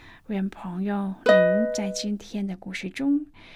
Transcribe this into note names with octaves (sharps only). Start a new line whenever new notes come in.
B4 D#5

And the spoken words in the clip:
愿朋友您在今天的故事中